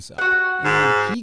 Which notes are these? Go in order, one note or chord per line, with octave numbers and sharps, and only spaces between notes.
F#4 F#5
G#2